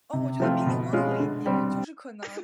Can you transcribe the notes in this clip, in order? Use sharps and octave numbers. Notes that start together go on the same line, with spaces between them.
C3
F3 A3 C4 F4
B2
G#3 C#4 F4
D3
G3 C4